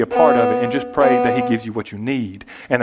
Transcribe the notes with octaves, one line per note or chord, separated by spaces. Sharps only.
B3
B3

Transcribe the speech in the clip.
a part of it, and just pray that He gives you what you need and